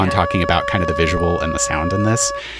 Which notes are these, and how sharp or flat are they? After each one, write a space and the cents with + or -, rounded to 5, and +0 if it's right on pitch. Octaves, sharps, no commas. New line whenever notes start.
C#5 +30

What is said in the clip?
on talking about kind of the visual and the sound in this.